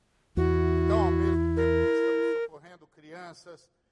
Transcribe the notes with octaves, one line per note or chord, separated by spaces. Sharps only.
E2 E4 F#4
A#4